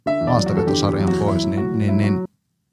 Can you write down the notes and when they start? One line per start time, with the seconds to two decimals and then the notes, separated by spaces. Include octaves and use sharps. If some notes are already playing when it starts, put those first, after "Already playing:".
0.06 D3 E5
0.21 E2
0.27 D5
0.37 F#3
0.46 F#4
0.52 E2 A4
0.67 D3 G4
0.82 E2
0.88 G4
0.98 F#3
1.07 E2 F#4
1.27 F#3 E4
1.43 F#3
1.57 A2 F#4
1.73 A2
1.88 F#3 E4
2.04 F#3 F#4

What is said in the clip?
maastavetosarjan pois, niin, niin, niin